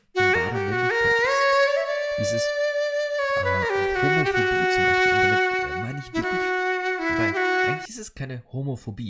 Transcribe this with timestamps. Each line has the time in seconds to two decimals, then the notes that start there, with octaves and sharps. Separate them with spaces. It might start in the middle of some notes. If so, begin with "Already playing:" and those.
0.15 F#4
0.34 A#4
0.53 G4
0.72 F#4
0.90 A#4
1.29 C#5
1.67 D5
1.77 E5
1.87 D5
3.19 C#5
3.44 B4
3.63 A#4
3.70 G4
3.95 F#4
4.24 G4
4.33 F#4
6.13 E4
6.23 F#4
6.99 E4
7.33 G4
7.37 F#4